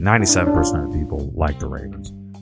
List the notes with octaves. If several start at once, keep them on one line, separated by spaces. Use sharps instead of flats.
E4
D4
C#4
D4
F4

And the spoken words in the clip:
97% of people like the Ravens.